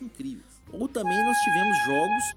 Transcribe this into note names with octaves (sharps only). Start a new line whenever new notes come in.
G#5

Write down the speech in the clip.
incríveis. Ou também nós tivemos jogos